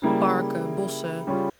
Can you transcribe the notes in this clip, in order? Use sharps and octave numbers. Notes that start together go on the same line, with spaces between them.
C#3 G3 A#3 E4
C#3 G3 C#4 F4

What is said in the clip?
parken, bossen,